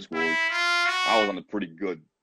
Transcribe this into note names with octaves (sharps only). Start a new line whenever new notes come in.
E4
F4
F#4